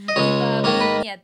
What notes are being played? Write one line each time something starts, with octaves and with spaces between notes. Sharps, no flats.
D#5
C#2 C#3 G#3 C#5
G#2 D#3 A#3 C#5
B4